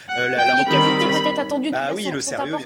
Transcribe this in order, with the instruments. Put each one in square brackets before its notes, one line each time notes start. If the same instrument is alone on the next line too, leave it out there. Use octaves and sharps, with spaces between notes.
[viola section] F#5
G5
D#3 G3 C4 B5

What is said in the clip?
Euh, la, les qualités peut-être attendues ah oui, le sérieux.